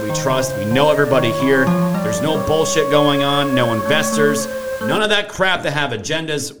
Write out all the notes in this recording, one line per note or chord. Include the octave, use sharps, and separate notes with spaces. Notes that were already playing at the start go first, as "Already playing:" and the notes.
Already playing: C5
D#3
C#3
D3
D#5
D5
D#3 C#5
E3
C#5
F3
G3 D5 D#5
C5
G3 C#5
A3
A3
A3
C5
A3